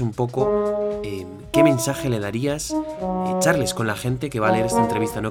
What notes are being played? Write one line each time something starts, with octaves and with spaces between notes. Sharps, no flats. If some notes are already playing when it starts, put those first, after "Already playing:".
G#3
E4
D#4
F#3
F#3
A#3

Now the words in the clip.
un poco Em, ¿qué mensaje le darías? Eh, charles con la gente que va a leer esta entrevista, ¿no?